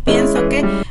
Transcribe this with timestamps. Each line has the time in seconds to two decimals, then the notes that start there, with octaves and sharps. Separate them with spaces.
0.07 D#3 G#3 C#4 E4
0.36 E3
0.63 G3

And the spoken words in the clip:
pienso que